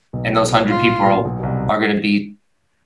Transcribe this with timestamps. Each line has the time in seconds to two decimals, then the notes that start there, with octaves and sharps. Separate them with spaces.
0.13 B1 B2
0.69 A2 F4
0.87 A#2
1.06 A#2
1.25 B1 B2
1.43 C2 C3